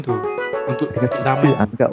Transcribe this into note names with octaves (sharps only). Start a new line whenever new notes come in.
F#4
G#4
B4
A4 C#5
A4 C#5
B4 D5
C#5 E5
D5 F#5
C#5 E5
A5 C#6